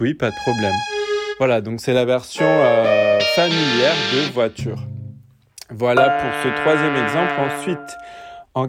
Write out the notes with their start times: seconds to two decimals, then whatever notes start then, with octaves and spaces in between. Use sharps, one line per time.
0.23 G#5
0.86 G#4
2.36 A4 C#5
2.80 D5 D#5
3.21 A#4
3.51 G3 F4 A4
4.58 G#2 C3
5.97 D3 F5